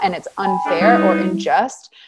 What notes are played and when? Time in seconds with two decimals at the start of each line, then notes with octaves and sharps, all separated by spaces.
0.42 G5 G#5 B5
0.66 G3 A3 D4
0.81 G3 B3 D#4 E4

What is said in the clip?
and it's unfair or unjust.